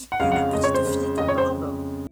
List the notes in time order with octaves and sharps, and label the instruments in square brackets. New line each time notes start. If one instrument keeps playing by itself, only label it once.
[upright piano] F#5
[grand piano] F2 C#3 G#3 [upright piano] F5
[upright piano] F#5
F5
[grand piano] F2 C#3 G#3 [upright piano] D#5
[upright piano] C#5
C5
[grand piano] F2 C#3 G#3
[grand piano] F2 C#3 G#3 [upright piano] D#5
[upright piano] C#5
C5